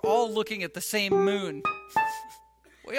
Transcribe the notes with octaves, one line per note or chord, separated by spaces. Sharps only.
A4
G4
D#6
A5